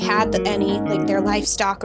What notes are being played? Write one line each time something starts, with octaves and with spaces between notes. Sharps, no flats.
F#3 A#3
G#2
F#3
G#2
D#4
G#2 C#4
D#3
F#4
G#2
G#4
G#2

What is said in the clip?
had any like their livestock